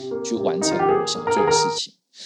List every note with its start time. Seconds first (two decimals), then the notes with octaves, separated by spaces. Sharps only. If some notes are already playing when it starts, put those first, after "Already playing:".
Already playing: C3
0.11 A#3
0.36 C3
0.61 D#3 D#4
0.71 F4
0.79 G4
0.89 A#3 G#4
1.15 A#3
1.27 A#4
1.37 D#3 G#4
1.47 A#4